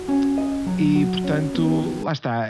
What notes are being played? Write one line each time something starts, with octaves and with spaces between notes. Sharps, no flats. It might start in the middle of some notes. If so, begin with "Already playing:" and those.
Already playing: F#4
C#4
D#5
F#3
F#4
C#4
B3
D#3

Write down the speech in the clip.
E, portanto, lá está.